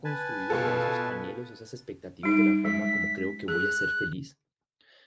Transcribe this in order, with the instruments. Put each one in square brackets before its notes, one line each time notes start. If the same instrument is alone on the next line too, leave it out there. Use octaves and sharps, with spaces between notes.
[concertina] B4 G#5 A5
[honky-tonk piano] B2 F4 A4
[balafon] G3 D#4 [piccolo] D7
[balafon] G#3 [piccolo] B6
[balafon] G#4 [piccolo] F#6